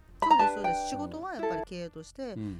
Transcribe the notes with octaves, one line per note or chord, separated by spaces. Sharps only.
B5
A#5
D4 G4 B4 A5
G5
E4 A4